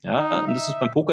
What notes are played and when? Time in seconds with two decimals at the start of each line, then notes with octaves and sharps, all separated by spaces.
0.16 D#4
0.47 E5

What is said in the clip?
Ja, und das ist beim Poker